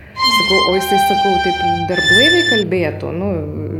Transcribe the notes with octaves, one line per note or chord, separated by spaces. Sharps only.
C6
G5
A6